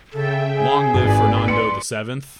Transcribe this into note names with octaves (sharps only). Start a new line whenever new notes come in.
C#3 A4 E5 G5
G#4
G#1 B4 D5 G#5
C6 C#7